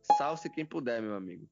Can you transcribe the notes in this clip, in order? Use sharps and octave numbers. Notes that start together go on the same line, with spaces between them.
G#5